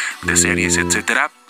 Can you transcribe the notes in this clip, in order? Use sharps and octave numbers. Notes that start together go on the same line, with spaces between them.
F2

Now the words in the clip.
de series, etcétera.